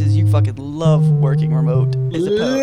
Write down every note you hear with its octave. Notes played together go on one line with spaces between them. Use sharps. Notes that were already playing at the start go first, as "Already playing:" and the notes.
Already playing: G#2
D#3
D3
D#3
C3